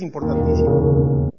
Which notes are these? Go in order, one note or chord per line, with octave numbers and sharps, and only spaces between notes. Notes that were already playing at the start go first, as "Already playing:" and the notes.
D#2
E1
E1
C#3
D#2
E1